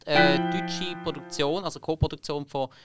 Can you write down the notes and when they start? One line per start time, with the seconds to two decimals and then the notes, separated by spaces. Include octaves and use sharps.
0.15 F3 E4 G5 F#6 B6